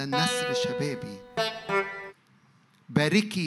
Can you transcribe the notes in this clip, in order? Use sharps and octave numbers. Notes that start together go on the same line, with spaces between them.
B3
A3
G3